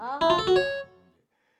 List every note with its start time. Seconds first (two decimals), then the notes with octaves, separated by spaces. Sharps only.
0.21 E4
0.30 F4
0.39 A4
0.47 F#4
0.56 C#5